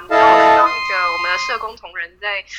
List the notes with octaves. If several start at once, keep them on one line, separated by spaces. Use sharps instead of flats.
E4 A4 D#5 F5 A5
C6 D#6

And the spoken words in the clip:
你知道我看到那个我们的社工同仁在